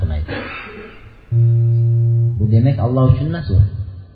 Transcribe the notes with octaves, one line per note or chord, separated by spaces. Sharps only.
A#2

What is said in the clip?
qilmaydi. Bu demak alloh uchun emas u.